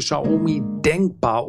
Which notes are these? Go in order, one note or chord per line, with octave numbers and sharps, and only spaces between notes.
D3 G#3 A#3